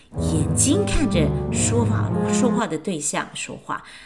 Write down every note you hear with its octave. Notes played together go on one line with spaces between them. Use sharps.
A1 E2 G#2 D#3
G3
F1 D2
F1 A#1 G#2 A#3
F3 G#3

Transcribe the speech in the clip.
眼睛看着说话说话的对象说话，